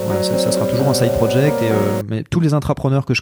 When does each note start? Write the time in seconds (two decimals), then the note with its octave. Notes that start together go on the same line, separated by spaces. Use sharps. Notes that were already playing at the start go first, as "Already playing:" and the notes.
Already playing: F#3 A3 C5 D5
0.10 F#3 D5
0.33 C4 C#5
0.56 G3 C5
0.79 B2
1.02 B2 C#5
1.25 B3
1.47 A#3
1.70 F#3